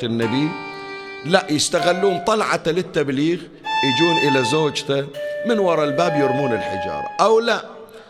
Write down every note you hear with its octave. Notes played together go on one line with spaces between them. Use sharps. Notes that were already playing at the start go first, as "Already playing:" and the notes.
D3 G4 A#4
F4 F5 F#5
A5
D5
G#5